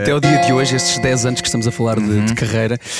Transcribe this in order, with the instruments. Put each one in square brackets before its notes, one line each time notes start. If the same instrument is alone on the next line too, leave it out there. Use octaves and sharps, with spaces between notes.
[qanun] F3 C#4 G#5 [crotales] B6 C7 D#7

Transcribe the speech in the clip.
até o dia de hoje, estes 10 anos que estamos a falar uhum. de, de, carreira.